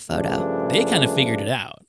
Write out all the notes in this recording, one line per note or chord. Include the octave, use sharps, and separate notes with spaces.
G2 C#3 F3 A3 D4